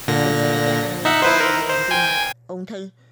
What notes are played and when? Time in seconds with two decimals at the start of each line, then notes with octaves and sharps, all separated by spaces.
0.08 A#2 D3 A#6
1.05 D#4 E5 F#5
1.22 E4 B4 C5
1.40 A#4
1.69 C5
1.91 G5 G#5